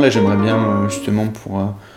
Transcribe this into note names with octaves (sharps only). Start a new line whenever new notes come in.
A#4
D4
F4
C#4